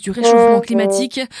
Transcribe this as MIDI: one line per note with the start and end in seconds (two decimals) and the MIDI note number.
0.23 0.57 58
0.73 1.00 55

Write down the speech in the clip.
du réchauffement climatique.